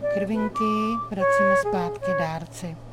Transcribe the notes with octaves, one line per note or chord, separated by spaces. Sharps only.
D5
B4
D6
C#5
G#4
C#5